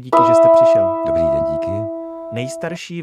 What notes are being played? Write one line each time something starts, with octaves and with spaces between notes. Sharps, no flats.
E4 E5 B5 D#6